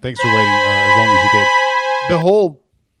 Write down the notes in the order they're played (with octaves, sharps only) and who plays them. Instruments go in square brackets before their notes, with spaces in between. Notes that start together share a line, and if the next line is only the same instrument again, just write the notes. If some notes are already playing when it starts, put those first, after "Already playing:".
[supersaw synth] C5 G#5 [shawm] B5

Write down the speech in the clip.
Thanks for waiting uh, as long as you did. The whole